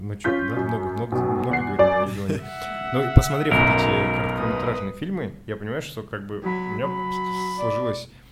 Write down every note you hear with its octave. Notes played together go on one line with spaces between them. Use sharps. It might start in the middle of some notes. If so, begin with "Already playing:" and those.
C#4 F4 G6 B6
F#2
B1 F#2
E2 F#5 C7
F#2 D5
E5 F#5
B1 F#2 A#4
B4 D#6
F#3 B5
F#3 B5
D5